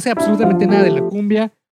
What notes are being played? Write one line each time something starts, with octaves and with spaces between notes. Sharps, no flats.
D4 E4
F3 F4
A3 G4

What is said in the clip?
sé absolutamente nada de la cumbia.